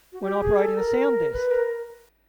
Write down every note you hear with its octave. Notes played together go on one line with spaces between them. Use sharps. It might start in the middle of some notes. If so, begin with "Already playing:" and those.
F#4
G4
G#4
A4
A#4
B4
A#4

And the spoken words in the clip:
when operating the sound desk.